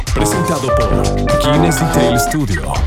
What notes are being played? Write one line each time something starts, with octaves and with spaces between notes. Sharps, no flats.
G#2
C5
D5
G1
D5
D3
F2
F#5
E3
E2
F5